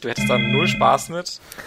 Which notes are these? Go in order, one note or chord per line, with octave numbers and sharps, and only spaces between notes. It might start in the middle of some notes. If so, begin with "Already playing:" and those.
A1 C3 G#3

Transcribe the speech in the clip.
Du hättest da null Spaß mit.